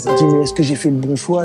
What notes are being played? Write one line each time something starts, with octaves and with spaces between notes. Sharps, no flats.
G4 C5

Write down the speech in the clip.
Tu te dis, mais est-ce que j'ai fait le bon choix?